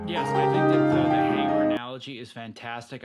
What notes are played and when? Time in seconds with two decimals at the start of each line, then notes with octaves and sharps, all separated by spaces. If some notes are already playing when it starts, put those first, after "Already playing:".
Already playing: F2 G#3
0.16 C#3 A#4 A#5
0.34 G4 G5
0.54 D#4 G4 G5
0.72 F4 F5
0.91 F2 F4 F5
1.10 G4 G5
1.29 G#3 F4 F5
1.48 D#4 D#5